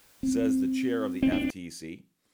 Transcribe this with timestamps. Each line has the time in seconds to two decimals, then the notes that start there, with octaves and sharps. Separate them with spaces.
0.23 C4
1.23 C4
1.32 D4